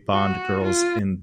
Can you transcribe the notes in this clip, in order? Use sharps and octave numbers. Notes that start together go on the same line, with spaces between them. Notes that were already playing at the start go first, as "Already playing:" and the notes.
F#4
F4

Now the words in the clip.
Bond girls in